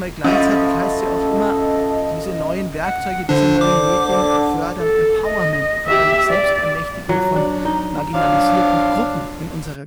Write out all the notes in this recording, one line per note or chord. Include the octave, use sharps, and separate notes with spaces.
F3 C#4 E4 F#4 A4 D#5
F#5
D3 D4 C5
D3 D6
D3
A4
D#5
G4 E5
D5
F#3
D4
D#4
F3 F#3 D4 F5